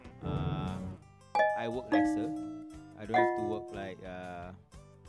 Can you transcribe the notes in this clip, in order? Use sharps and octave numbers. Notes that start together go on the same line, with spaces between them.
F1 B1 E2 G2 D3 E3
F#2 F#3
D#5 G#5
D#4 D5 F5
F4 D#5 F#5